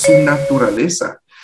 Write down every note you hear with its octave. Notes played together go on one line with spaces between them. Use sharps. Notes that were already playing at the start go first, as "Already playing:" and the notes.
C#5